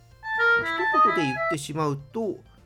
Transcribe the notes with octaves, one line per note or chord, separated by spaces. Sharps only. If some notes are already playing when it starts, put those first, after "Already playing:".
A5
A#4
E4
A5
D#5
E4
G#5
E5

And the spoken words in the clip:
まあ、一言で言ってしまうと